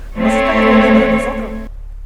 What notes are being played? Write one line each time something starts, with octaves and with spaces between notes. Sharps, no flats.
A3 C4 C#5